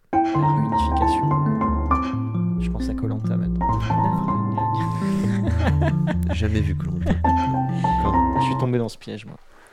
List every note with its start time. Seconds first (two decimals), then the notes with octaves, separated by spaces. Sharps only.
0.13 E4 G5
0.34 D3 C6
0.42 A#5
0.58 A3
0.72 A#5
0.80 D2
0.92 G5
1.02 E4 A5
1.24 D3
1.31 C6
1.46 A3
1.61 C6
1.68 D2
1.91 C4 D6
2.13 A2
2.35 F3
2.58 A#1
2.80 C4
3.03 A2
3.24 F3
3.46 A#1
3.61 A#5
3.69 A2 C6
3.90 E3 A5
3.98 A#5
4.13 G3
4.28 C6
4.35 A2
4.57 A2 A5
4.80 E3
5.02 G3
5.24 A2
5.47 E2
5.69 D3
5.91 F3
6.13 E2
6.35 E2
6.57 D3
6.80 F3
7.02 E2
7.24 C4 A5
7.47 C3
7.54 G5
7.69 F3
7.84 A5
7.91 C2
8.05 C6
8.13 C4 A#5
8.36 C3 A#5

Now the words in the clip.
à la réunification. Je pense à Colanta maintenant. Jamais vu longtemps. Encore. un- Ah, je suis tombé dans ce piège, moi.